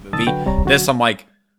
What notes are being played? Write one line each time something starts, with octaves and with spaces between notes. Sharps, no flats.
C2 D#3 A5 D#6 E6 A6
D3 F#3 F#4 B4 G5
C3 G3 C#5 A#5
D3 F#3 F#4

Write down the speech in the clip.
movie. This, I'm like,